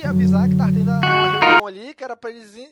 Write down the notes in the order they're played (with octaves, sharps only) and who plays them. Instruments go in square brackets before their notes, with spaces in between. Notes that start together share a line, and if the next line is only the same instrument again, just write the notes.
[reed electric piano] F#2 D3 F#3
[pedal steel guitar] F#4
[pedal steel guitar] D#4 F4 A#4 [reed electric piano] A#5